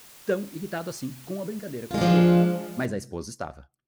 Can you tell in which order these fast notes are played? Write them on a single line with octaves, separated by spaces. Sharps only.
F4 G#3 D4 F3